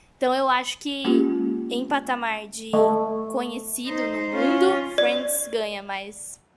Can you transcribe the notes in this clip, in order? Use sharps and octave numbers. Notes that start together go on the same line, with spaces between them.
G#3 A#3 C#4 F4 G4
A3
D#4 C5
C#4 F4
D5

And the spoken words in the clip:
Então eu acho que em patamar de conhecido no mundo, Friends ganha, mas